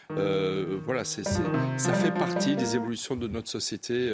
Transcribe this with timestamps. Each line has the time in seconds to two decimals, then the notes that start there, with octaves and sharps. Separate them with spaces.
0.10 D#3
1.26 G3
1.35 F3
1.44 D#3
1.54 C3
1.85 F3
1.93 G3
2.01 F3
2.15 F3
2.36 G3
2.57 A#3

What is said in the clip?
Euh, voilà, c'est, ça fait partie des évolutions de notre société.